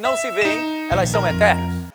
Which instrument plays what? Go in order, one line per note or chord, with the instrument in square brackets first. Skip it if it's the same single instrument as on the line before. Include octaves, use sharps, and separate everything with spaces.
[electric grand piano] E5
D#4 E7
[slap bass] A#1 D#3
[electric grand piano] A#4
[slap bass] F2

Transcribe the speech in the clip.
não se veem, elas são eternas.